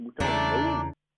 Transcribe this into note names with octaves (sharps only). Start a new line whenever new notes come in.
E2 C#3 A3 D4 D5 A#5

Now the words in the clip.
moet al nou